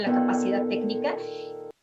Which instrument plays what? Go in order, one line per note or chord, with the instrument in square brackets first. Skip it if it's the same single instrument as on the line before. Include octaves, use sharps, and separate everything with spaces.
[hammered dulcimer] A#2 D#3 A4 [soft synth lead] B3